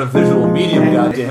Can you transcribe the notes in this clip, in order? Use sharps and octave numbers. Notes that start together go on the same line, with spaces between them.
F3 G#3
F3 G#3
D#3 G3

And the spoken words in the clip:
a visual medium. and, goddamn